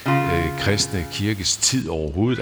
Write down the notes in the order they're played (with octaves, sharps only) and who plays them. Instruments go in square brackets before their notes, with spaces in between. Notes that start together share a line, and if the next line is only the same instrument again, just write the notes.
[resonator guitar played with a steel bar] C#3 F4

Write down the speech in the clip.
øh, kristne kirkes tid overhovedet.